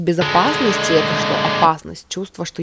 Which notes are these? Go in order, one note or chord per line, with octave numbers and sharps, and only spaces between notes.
D3 G#3